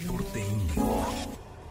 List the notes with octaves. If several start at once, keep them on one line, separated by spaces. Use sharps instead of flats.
G3
A3 B3 C#4 G#4